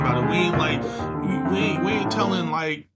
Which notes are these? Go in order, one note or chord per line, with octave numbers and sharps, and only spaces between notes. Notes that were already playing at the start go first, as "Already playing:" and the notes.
Already playing: D#2
B2
G#3
F4
C2
A#2
A#3
D#2
D3
C4
F#2
D#3
C4
A#1
A2
A#3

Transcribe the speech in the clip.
about it. We ain't like we ain't we ain't telling like